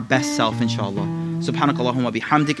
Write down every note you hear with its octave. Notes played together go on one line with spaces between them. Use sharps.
D4
A#2
E3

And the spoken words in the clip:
best self, inshallah. سبحانك اللهم وبحمدك